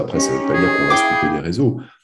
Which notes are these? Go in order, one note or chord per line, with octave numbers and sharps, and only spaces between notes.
C#4 D#4 G4
G#4
E4 F5 G5 D6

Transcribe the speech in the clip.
Après, ça ne veut pas dire qu'on va se couper des réseaux,